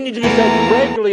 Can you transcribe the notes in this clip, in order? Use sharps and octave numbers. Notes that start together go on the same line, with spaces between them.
E2 E3 A3 A#3 A#5